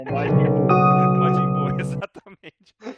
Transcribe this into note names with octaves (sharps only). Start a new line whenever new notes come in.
A#1 C7 D#7
B1 C#3 F#3
F#4 D#6